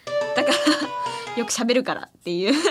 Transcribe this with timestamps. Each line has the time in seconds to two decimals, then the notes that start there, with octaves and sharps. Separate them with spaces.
0.07 D5
0.21 A4
0.36 D5
0.66 C#5
0.82 B4
1.06 A#4
1.27 G#4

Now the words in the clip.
だから、よく喋るからっていう